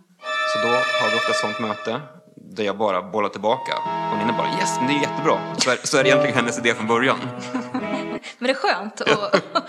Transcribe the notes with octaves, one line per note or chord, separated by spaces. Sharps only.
D#5 D6 E6 A6
A#5
E3 G#3
D3 C4 G4 D5
B2
E3 G#3 E4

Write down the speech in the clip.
Så då har vi ofta ett sånt möte där jag bara bollar tillbaka och Ninni bara yes, men det är jättebra. Så är, så är det egentligen hennes idé från början. Men det är skönt, och,